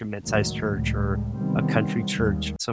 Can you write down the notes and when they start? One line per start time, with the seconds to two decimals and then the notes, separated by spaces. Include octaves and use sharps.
0.24 F#1 C#2 F#2 A2 D#3 F#3
0.72 C#2 A2 G3
1.36 C3 D#3 E3 G3 B3 C4
2.15 D#2 D#3 G3 G#3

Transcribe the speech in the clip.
a mid-sized church or a country church, so